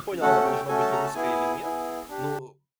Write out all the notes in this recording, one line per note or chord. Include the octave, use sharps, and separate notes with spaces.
A3 C#4 F#4 A4 F#5
F#5
G5
A3 C#4 F#4 A4 G#5
A5
A#5
A5
B3 E4 G#4 G#5
B3 E4 G#4
D4 G4